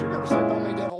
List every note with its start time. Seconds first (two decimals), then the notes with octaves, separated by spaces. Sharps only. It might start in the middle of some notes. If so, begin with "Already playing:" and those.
Already playing: F#1 F#2 D#3 A#3 C#4
0.30 A#2 G#3 C#4 E4